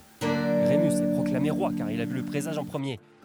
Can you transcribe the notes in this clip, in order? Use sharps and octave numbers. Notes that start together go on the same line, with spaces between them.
D3 F#3 A#3 D4 A#4 D5